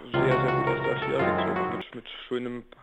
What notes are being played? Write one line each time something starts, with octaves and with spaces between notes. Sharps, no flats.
C#2 C3 E3 F4
F#4
F#4
A#4
A#4
A4
F#2 D#3 G#3 C4 F4
E4
F#4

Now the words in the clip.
sehr, sehr gut aus der Affäre gezogen, auch mit, mit schönem,